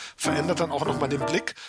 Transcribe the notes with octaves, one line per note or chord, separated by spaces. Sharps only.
F2 D3 C#4 D#4 G5
A#1 E2
E4 A#4 D5 A5 D6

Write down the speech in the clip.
verändert dann auch nochmal den Blick.